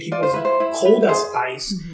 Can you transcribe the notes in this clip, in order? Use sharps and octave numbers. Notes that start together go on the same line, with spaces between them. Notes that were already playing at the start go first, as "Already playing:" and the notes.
F4 D5
C5
E4 B4
C5
E4
B4
G#4 C5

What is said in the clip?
He was cold as ice.